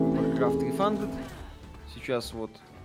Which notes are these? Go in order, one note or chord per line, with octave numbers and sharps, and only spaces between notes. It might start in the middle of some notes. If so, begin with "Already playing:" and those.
Already playing: C3 E3 A3 C#4
A4
G#4